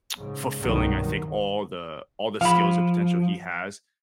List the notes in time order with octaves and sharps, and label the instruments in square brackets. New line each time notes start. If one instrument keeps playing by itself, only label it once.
[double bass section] G#2 C#3
C2 G2 B2 D#3 F#3
[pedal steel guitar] F3 [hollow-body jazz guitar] F5 B5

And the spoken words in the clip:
fulfilling, I think, all the all the skills and potential he has,